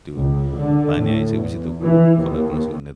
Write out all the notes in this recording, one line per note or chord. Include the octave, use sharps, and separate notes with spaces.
C#2
D3
A2
E2
E3
D#2